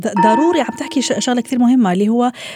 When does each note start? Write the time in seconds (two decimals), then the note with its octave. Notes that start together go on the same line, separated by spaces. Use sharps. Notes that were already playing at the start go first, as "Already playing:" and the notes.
0.16 E4 A#5